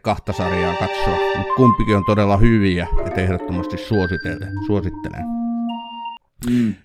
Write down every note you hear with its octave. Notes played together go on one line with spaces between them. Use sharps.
G4 D5 A5 A#5
C6
G#4 A5 A#5
E4 F4 G4 G#4 D5 E5
C4 F#4 F5
E5
D4 A4 C#5
C4 D#4 C5 B5 C6
G6
G2
D#4
A#3
A#5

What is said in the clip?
kahta sarjaa katsoa, mutta kumpikin on todella hyviä, että ehdottomasti suosittelen. suosittelen. Mm,